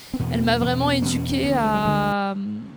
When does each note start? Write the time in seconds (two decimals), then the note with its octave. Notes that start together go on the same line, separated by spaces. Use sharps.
0.13 C4
0.19 E2 B2 B3
0.61 E2 C4
0.65 B2
0.70 B3
0.81 C4
1.02 E2 B2 C#4
1.16 C#4
1.29 C4
1.43 D2 D3 B3
1.54 A#3
1.64 G#3
1.74 G3
1.85 D2 D3 G3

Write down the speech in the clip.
Elle m'a vraiment éduquée à,